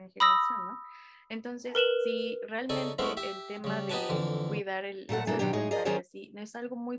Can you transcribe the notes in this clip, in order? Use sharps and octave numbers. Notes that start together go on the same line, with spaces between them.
B5 D#6 E6 A#6
A#4 B4 E7 F#7
C#3 D#4 A4 D5 G#5
G#3 A3 B3 C#4 E4
G4 E5
C#3 G3
B3 D#4 G4 B4 G#5 A5
F2 D3 E3
A#2 A3 A4 F#5
B2 G#3 A#3 D4 E4 A4
B2 D#3 F#3 D4 G4
A2 G#3 D#4 G#4
G#4 A#4 D5 D#5
D#3 F#3 C#4 G#4 C5 D5